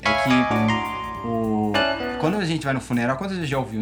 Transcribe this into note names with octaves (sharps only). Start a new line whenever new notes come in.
C#5 E5 F5 G#5 B5 C#6
D#5 G#5 D6
A2 D4 F#4 D6
A#5 C6
C#4 E4 D5 A5 F#6
B3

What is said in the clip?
É que o. Quando a gente vai no funeral, quantas vezes já ouviu?